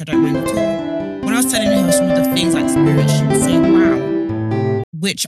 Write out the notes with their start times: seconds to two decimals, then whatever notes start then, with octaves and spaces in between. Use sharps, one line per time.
0.12 C4 E4
0.23 A4
0.35 E3 C5
0.46 C5
0.57 E3 E5
0.79 D4
1.00 G3
1.23 C4
1.45 C4
1.55 E5
1.66 C4 D5
1.77 C5
1.88 C4 D5
2.10 C4 D5
2.32 E3 C5
2.43 E4
2.53 C4 D4
2.64 E4
2.76 D3 E4
2.86 A4
2.98 A3 C5
3.09 E5
3.20 C4 A4
3.30 G4
3.42 C4 D4
3.53 E4
3.63 G3 E4
3.85 G3
4.07 E3
4.29 A2
4.51 C3 G4